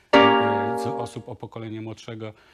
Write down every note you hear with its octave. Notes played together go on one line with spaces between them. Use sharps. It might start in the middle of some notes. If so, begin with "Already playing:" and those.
A#3 C#4 G4 A#4 D5 A#5